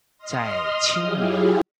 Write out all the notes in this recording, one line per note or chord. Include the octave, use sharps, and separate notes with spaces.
D#5 C6 D#6 F6
F#3 E4 F4 G4 G#4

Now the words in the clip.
在清明，